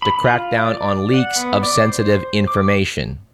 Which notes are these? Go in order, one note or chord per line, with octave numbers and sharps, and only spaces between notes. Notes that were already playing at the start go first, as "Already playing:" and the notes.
B5
F4
D5
F#5
B3
D5
C5
D6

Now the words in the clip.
to crack down on leaks of sensitive information.